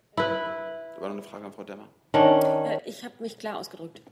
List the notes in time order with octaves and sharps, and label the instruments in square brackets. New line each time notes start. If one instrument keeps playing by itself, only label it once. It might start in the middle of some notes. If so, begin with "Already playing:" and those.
[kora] E4 B4
D#3 C#4 D4